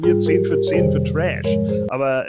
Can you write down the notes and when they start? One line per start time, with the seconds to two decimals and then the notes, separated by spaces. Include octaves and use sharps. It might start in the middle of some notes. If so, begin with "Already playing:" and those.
0.03 G#2 G3 F4 G#4
0.26 G4 A#4
0.50 G4 A#4
0.67 C#5
0.74 F2 C3 D#3 G3 G#4 C5
1.44 G#2 F3 G#3 A#4 C#5
1.69 G#4 C5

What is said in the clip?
mir 10 für 10 für Trash. Aber